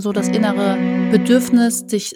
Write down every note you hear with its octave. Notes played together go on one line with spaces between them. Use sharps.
F#3 B3